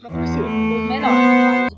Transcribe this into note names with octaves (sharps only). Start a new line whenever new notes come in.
E2
A3
B3 C5